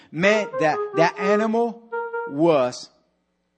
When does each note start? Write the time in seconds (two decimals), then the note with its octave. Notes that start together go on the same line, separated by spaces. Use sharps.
0.23 G#4
0.33 A#4
0.53 C5
0.73 G#4
0.93 G4
1.13 G#4
1.93 A#4
2.13 A#4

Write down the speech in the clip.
meant that that animal was